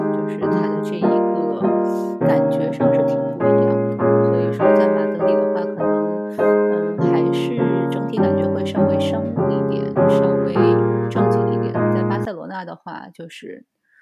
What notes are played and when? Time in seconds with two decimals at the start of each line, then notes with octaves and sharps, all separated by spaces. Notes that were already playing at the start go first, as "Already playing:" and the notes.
Already playing: D#3 G#3 D#4 G4
0.41 D#3 G#3 D#4 G4
1.01 G3 A#3 F4 A#4 D#5
1.60 G3 A#3 F4 A#4 D#5
2.20 C3 D#3 A#3 C#4
2.80 C3 D#3 A#3 C#4
3.40 A#2 G#3 C#4 G#4
3.99 A#2 G#3 C#4 G#4
4.59 G#3 D#4 G4 C#5
5.19 G#3 D#4 G4 C#5
5.78 G#3 D#4 G#4 C5 D#5
6.38 G#3 D#4 G#4 C5 D#5
6.98 C#3 F3 A#3 F4
7.57 C#3 F3 A#3 F4
8.17 G2 D#3 G3 C#4
8.76 G2 D#3 G3 C#4
9.36 F2 C#3 G#3 C#4 G4
9.95 F2 C#3 G#3 C#4 G4
10.55 A#2 G3 A#3 F4 G#4
11.15 A#2 G3 A#3 F4 G#4
11.74 A#2 G#3 D#4 G#4 D#5